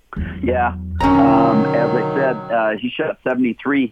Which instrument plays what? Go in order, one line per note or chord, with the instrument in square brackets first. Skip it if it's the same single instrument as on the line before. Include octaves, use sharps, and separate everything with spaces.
[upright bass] E2 F#3
[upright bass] B2 D3 [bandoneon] D#3 F#3 [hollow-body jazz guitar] C#4 A#5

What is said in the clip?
Yeah. Um, as I said, uh, he shot 73.